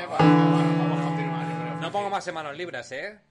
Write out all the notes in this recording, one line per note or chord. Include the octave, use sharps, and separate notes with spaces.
D3 E3